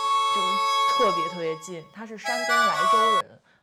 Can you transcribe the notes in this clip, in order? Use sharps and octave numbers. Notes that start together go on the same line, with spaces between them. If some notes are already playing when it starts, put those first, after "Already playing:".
Already playing: A4 C#5
E5 G#5
G#5
D5 F#5
C#5 E5